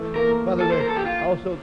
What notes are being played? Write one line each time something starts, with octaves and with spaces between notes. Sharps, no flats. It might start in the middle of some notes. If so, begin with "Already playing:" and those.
Already playing: E3 A3
A#3 A#4
A4
C5
A#4
A4
G4
F4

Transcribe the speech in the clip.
Father, there also